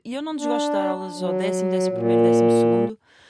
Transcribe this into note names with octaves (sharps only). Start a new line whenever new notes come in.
D4
F#3
A#2